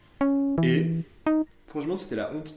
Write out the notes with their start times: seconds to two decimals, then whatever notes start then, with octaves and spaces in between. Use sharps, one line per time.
0.21 C#4
0.58 E3
1.27 D#4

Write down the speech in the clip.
Et franchement, c'était la honte.